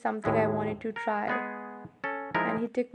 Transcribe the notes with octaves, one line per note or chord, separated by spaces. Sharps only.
D#2 A2 G#3 E4
A#4
G#3 B3 G#4
C#4 A4
F3 G#3 D#4 E4 A#4